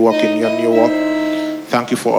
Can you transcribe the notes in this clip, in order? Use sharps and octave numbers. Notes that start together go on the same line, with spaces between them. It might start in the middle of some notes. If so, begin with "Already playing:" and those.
D#4 D#5
E4 D#5
D#4 E5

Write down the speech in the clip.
walk in your new walk. Thank you for